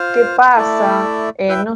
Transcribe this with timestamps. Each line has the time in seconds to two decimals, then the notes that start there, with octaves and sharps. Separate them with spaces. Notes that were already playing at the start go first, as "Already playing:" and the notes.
Already playing: F4 C5 F5
0.56 A3 E4 A4 D5
1.48 E4 B4 E5 G5